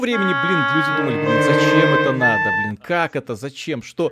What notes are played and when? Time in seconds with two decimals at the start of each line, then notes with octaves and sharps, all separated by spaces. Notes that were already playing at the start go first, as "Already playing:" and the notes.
0.12 C#4
0.88 D3 D#3
1.27 C5
2.21 A5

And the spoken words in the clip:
времени, блин, люди думали, блин, зачем это надо, блин, как это, зачем, что...